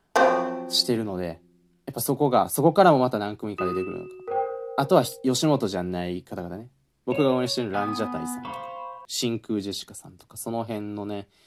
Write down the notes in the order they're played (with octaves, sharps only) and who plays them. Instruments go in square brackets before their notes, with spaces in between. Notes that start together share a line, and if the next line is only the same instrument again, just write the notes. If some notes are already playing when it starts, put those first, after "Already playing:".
[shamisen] F3 F#3 C4
[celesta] F#4 D#6 E7
A#4 C5 G5
[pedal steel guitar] C#5
B3 G#5 D#6
C5 F5 B5 C#6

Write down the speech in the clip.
してるのでやっぱそこがそこからもまた何組か出てくるのか。あとは吉本じゃない方々ね。僕が応援してるランジャタイさんとか真空ジェシカさんとかその辺のね